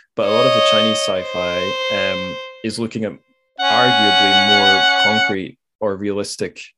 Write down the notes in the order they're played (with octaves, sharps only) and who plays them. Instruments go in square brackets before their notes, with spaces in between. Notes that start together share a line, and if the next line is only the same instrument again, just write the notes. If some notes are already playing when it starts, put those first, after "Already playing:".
[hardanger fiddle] C#5 D#5
C5
[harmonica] C#4 F#5